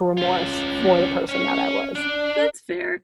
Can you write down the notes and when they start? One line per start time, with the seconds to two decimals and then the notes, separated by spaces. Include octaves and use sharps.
0.17 C#4 F4
1.29 C#4 C#5
1.95 D4